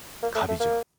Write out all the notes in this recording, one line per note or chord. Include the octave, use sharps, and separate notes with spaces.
A#3
A3
A3
A#3